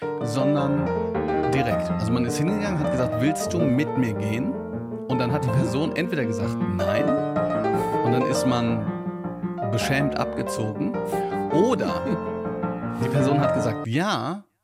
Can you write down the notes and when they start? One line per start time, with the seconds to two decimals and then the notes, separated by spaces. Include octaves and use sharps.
0.02 D3 A#4
0.21 D3 D5
0.39 G3 D5
0.58 F1 C5
0.77 F2
0.86 A#4
0.96 A3
1.14 D#2 G4
1.28 G4
1.34 D#3
1.43 G4
1.52 D#2 F5
1.71 F2 D#5
1.90 F2
2.08 A#3
2.28 D3
2.47 F1
2.65 D#2
2.83 F2 D5
2.98 D#3 D#5
3.12 D#5
3.21 G3
3.27 F5
3.40 A3 D#5
3.59 A#2 D5
3.78 A#2 A#4
3.87 A4
3.95 F1 A#4
4.16 G3
4.35 F1
4.54 A3
4.73 A#2
4.91 A3
5.10 F1 A4
5.29 F2 A4
5.48 F1 C5
5.66 G3
5.85 A#3
6.04 A#3
6.23 A#3
6.42 A#2
6.60 F3
6.79 G3 D5
6.87 D#5
6.95 D3 D5
7.08 D#5
7.17 D3
7.36 A#1 D#5
7.50 A2 D#5
7.64 G4
7.74 A#1 A4
7.92 D#3 A4
8.07 G4
8.12 A#3
8.21 C5
8.30 F1
8.35 D5
8.49 A#3 D5
8.68 A1
8.87 F3
9.06 F3
9.24 A#1
9.43 F3
9.58 F5
9.62 G3 D#5
9.73 D#5
9.81 D2 F5
10.00 D2 D#5
10.18 A#3 D5
10.37 G3
10.47 C5
10.56 D3
10.75 G3
10.94 A#1 A#4
11.12 A#1 G4
11.31 G2 G4
11.50 G2 A4
11.69 G2
11.88 F1 C5
12.07 A3
12.26 A3
12.45 A#1
12.63 A#1
12.82 A#2
13.01 C3 A#4
13.15 D5
13.20 C3
13.29 F5
13.39 F1 D#5
13.57 D3